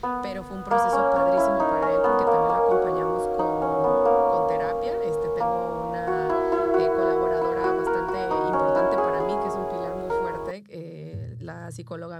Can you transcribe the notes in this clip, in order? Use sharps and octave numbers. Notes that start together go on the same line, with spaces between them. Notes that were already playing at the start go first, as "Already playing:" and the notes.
B3
A#3
C#4
C#4
E4
D#4
C#4
B3
A#3
A#3
F#4
D#4
C#4
B3
A#3
A#3
F#4
E4
E4
F#4
E4
F#4
A#4
F#4
D#4
C#4
E4
G#4
G#4
A#4